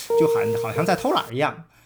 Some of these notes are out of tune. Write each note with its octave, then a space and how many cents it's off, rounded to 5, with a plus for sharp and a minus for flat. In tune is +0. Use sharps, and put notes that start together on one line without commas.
A#4 -10
A#4 -40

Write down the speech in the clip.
就喊好像在偷懒一样，